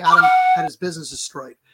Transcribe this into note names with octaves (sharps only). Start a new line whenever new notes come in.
B5
D6
F6
F#5